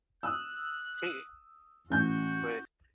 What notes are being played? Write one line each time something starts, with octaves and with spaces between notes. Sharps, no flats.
D#6 E6 F#6
A1 F#4 G6